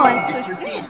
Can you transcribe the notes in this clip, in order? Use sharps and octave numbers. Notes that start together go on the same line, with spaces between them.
G5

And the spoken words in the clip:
não, é tipo assim,